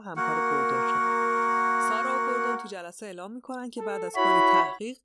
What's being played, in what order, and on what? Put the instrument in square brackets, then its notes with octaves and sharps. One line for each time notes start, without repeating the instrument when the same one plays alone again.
[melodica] A#3 F#4 A#4 F#5
[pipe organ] A4
E4 F#4 C#5 B5